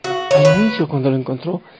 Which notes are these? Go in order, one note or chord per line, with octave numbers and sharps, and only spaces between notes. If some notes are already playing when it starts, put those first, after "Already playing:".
F#4
C#5
B4